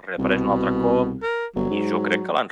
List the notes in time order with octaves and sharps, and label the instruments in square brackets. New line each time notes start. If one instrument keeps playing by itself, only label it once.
[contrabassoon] C2 [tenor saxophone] B2
[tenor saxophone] A#4
[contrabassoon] G1 [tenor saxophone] F#3
[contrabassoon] G#2